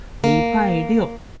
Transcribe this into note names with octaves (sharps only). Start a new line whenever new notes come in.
A#3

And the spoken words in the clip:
礼拜六